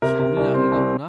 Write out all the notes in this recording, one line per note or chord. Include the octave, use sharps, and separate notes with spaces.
C3 A#4
C3
C2
C4
C2